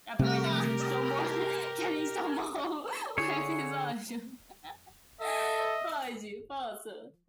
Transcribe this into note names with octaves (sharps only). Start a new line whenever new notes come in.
C3 G3 A3 G4 A#4
D3 G#4 C#5
A4 D#5 E5